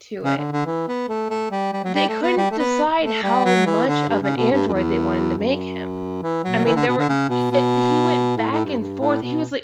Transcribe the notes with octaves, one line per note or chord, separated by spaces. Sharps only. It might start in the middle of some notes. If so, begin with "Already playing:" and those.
C#3
D3
D3
E3
B3
A3
A3
G3
G3
F#3
G3
A3
B3
G3
A3
B3
A3
G3
F#3
E3
D3
G2
C#3
B2
G2
F#2
E2
F#2
E3
F#3
E3
D3
B2
D3
C#3
B2
B2
A2
A2
G2
G2
A2
B2